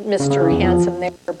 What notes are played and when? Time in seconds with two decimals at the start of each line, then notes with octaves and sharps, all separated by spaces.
0.20 C#3
0.30 C#3
0.41 E3
0.52 E2
0.62 F3